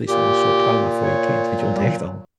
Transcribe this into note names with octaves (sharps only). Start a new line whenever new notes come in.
A#2 G4
C#5
F#3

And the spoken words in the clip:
is al een soort trauma voor je kind. Want je onthecht al.